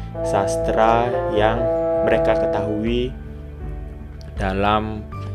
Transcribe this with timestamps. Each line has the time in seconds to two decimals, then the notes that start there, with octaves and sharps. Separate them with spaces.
0.15 E3
0.92 G3
1.03 G3
1.12 F3
1.31 F3
1.40 E3
1.47 D3
1.56 E3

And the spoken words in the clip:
sastra yang mereka ketahui dalam